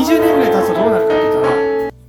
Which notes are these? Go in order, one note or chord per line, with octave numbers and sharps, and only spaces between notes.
E4 A4
D#4
C#4
C4
C#4
E4 A4
D#4
C#4